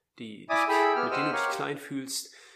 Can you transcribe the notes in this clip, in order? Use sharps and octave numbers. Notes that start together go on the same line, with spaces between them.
E4 D5 E5 G#5 D6 D#6
E4 G#4 A4 E5 G5 B5
B3 G4 F6
C5 D#5 F#5 E6 F6
G4 A#4 C#5 F5